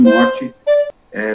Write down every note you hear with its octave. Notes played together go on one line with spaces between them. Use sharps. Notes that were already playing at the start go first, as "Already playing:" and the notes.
C5
D5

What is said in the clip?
morte é,